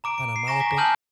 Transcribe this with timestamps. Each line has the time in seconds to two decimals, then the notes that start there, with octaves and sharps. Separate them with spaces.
0.04 A#5 D6 D7
0.18 D7
0.36 C7
0.47 G#5 A#5 C#6 A#6 E7
0.60 A#5 D6 B6
0.77 G#5 A5 D#6 F6 G6 F#7